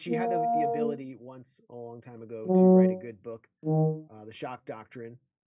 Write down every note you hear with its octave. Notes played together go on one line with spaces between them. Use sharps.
A#3
F#3
D#3